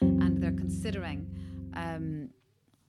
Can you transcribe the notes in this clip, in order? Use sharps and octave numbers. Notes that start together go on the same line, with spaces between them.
C#2 F#2 E3 F#3 C4